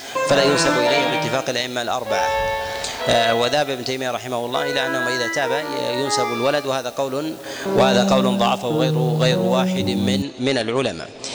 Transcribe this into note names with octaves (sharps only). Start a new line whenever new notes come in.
C5
F#2
E3
D4
A#3
D#3
A4 C#5
B4 E5
B4
E4
B5
A#4
D4
A#5
G#4
D6
G3
D#3
F#3
G2